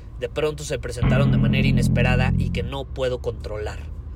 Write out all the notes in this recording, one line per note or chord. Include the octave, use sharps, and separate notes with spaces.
F1 G#3 A3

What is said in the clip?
de pronto se presentaron de manera inesperada y que no puedo controlar?